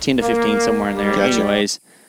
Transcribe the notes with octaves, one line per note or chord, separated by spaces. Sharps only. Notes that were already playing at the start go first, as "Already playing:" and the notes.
A#3
G3